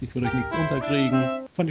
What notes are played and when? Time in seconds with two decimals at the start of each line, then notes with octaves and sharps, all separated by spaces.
0.24 G4 A#4
0.53 E4 C5
0.81 D4 E5
1.11 C4 E5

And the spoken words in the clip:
sich für euch nichts unterkriegen. Fand